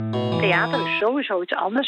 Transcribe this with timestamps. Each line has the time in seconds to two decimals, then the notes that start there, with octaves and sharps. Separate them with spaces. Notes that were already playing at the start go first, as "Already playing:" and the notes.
Already playing: A2
0.13 B2
0.32 E3
0.52 E3
0.73 E4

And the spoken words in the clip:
Theater is sowieso iets anders.